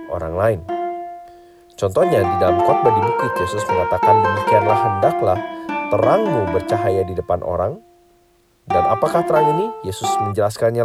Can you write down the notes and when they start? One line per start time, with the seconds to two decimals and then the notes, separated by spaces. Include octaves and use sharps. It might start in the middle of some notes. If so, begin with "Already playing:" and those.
Already playing: E4
0.69 F4
2.02 F4
2.24 G4
2.47 F4
2.59 A4
2.69 G4
2.85 A4
3.02 A#4
3.19 C5
3.36 C5
3.58 C5
3.69 A#4
4.03 A4
4.24 C5
4.37 C5
4.47 A#4
4.61 F4
4.69 G4
5.02 F4
5.36 E4
5.69 D4
6.03 E4
6.26 D4
6.47 E4
6.69 F4
8.70 G4
9.06 E4
9.14 F4
9.36 A4
10.04 G4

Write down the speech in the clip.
orang lain. Contohnya di dalam khotbah di bukit Yesus mengatakan demikianlah hendaklah terangmu bercahaya di depan orang dan apakah terang ini? Yesus menjelaskannya